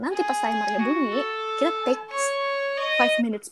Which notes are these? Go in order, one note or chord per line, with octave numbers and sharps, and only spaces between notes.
G#4
F#4
A4
C#5
D#5